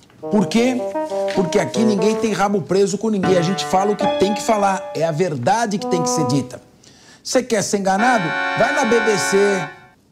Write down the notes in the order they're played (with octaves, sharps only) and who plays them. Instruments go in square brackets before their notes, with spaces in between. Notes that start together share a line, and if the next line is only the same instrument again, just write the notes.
[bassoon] D#3
A#2
G3
D#4
G3
D#4
B2
A3
[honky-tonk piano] D3
D4 G#5
[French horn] B3
[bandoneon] C#4 F4 F#4 F#5 G5 A5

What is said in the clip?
Por quê? Porque aqui ninguém tem rabo preso com ninguém. A gente fala o que tem que falar, é a verdade que tem que ser dita. Você quer ser enganado? Vai na BBC,